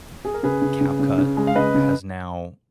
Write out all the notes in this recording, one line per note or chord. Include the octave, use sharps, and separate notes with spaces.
G#4
A#4
C#3 G#4 B4
C#3
C#3
C#3
C#3
G#3
F5
C#3 B4 D#5
C#3